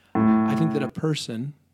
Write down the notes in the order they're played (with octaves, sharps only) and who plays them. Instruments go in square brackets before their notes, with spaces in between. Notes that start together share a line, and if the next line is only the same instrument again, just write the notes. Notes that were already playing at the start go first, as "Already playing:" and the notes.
[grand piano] A2